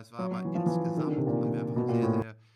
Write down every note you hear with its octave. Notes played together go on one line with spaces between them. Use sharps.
F#3
F#3
E3
F3
E3
D#3
D3
C3
A#2
B2
A#2
A2